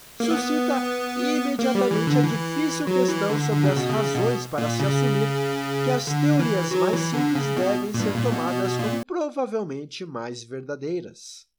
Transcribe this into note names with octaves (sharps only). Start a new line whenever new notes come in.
A#3
B3
A#3
G3
E3
D3
E3
F#3
E3
D3
D3
C#3
B2
C#3
B2
A#2
C#3
D3
E3
F#3
E3
D3
C#3
B2
A#2
G2
A#2
B2
B2
B2
A#2